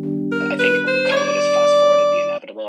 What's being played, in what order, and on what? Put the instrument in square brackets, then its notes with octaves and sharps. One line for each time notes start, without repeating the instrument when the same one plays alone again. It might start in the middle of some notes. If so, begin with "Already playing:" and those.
Already playing: [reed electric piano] D#3 G3 B3 D4 G4
[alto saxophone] A#4
B4
C5
C#5
D5